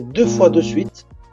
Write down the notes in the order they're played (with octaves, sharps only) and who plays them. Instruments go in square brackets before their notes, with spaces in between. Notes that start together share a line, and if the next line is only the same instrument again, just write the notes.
[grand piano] A#2 [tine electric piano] G#3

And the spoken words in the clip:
deux fois de suite